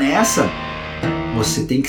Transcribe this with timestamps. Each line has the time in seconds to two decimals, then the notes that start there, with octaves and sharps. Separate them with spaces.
0.15 D#2 C5
1.03 D#3 E3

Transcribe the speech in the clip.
nessa, você tem que